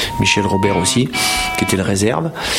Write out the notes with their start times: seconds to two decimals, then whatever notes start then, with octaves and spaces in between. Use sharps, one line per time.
0.10 A#5
0.65 C3
1.15 E4 F#5